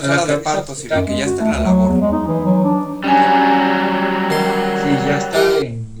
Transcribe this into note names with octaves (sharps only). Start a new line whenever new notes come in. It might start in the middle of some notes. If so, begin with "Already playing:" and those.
F#2
G#3
F#4
A3
D2
F#3
E2
G#3
D#4
E3
F#3
D4
F#3 G3 C#4 G#5
D#3 C6
D#4 G4 A#4